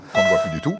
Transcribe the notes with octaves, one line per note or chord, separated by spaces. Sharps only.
E5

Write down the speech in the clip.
Qu'on ne voit plus du tout.